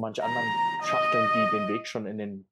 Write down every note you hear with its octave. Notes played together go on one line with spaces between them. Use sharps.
A#5
D#5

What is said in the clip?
manch anderen Schachteln, die den Weg schon in den